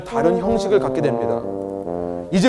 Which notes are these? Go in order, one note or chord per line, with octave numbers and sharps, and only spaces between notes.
A#3
G3
C3
A#2
G2
F2